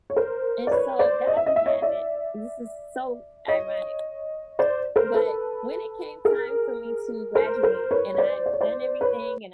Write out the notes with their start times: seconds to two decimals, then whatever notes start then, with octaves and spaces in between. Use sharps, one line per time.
0.10 C#5
0.16 A#4 C5
0.67 D5
0.71 B4 C#5
0.99 C5 D5
1.27 D#5
1.37 E5
1.46 D#5
1.56 E5
1.66 C#5 D#5
1.82 D5 E5
3.48 C#5 D#5
4.59 C5 D5
4.96 A#4 C5
5.14 A4 B4
6.25 G#4 A#4
7.35 A#4 C5
7.63 A#4 C5
7.91 B4 C#5
8.15 C#5
8.18 C5 D5
8.46 D5
8.53 C#5
8.61 C5 D5
9.01 B4 C#5